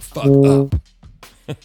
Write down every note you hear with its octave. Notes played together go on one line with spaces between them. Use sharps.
C#3